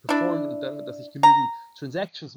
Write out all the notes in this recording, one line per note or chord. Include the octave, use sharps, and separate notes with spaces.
D4 E4
A#5